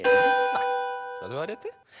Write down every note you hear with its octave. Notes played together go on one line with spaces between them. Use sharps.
B4 G5